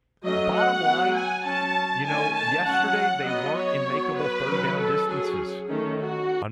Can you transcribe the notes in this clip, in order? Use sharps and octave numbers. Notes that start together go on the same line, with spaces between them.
F#3 A3 C#4 D#5
F#5
B3
F#3
G#5
F#3 C#4 A5
D#3 A3 C#4 G#5
A5
F#3 C#4 F#5
F#3 B3 D#5
C#5
F#3 B3
B4
D#3 F#3 C#4
A4
F#3 C#4 G#4
D#3 A3 C#4
F#4